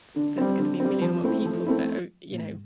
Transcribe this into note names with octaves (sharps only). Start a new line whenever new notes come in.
D3
G3 C4
D3
G3 C4
F3
A3 C4 E4
F3
A3 C4 E4